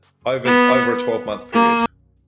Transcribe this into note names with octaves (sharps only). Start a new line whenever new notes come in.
B3
A#3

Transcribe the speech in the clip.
over over a 12 month period.